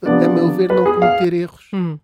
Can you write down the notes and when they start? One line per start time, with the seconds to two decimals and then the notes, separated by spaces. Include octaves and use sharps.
0.05 C3 F3 B3 D4 D5
0.70 B4
0.86 G#4
1.02 F5